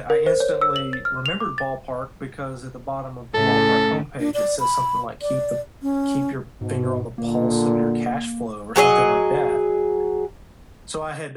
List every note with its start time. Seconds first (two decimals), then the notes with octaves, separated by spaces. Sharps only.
0.10 A#4
0.26 C5
0.40 C#5
0.61 E6
0.76 F#7
0.93 A6
1.05 F6
1.26 F7
1.40 D6
1.58 A6
3.34 A2 C#3 A4
4.20 D4
4.34 D5
4.60 B5
5.22 D5
5.82 C#4
6.61 G#2 B2
7.18 A#2 D3 A#3
8.76 F#3 G#4 C#5 D#5